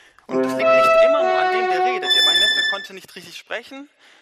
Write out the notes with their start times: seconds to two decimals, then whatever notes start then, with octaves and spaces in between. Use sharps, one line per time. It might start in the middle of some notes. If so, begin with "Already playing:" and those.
0.32 C3
0.65 E5
1.20 F#4
2.07 A6